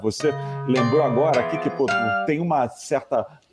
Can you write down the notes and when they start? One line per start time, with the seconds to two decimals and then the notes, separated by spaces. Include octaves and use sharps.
0.20 C#3 D#5
0.76 C4 D5
1.34 E3 F3 B3 F4 G#4
1.88 G3 F5 F6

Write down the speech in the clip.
Você lembrou agora aqui que pô, tem uma certa.